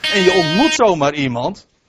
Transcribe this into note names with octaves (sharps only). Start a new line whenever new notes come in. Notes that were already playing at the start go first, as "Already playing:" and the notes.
D#4